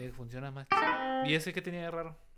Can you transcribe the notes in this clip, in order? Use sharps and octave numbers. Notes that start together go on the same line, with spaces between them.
G4
A4
D#4
B4
C4